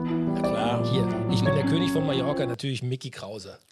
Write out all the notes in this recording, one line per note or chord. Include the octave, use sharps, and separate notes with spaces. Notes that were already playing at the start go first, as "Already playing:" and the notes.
Already playing: E3 B3
E4
G3
C4 D5
A#2
F3
F#3
A2
F#3
F#3 C#5
C#4
C#4
C4
F3
C4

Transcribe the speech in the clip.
Na klar. Hier, ich bin der König von Mallorca, natürlich Mickey Krause.